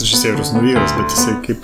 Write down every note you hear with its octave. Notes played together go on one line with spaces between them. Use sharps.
B3
D3
B3
D2
D2
B3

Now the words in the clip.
režisierius nuvyras, bet jisai kaip,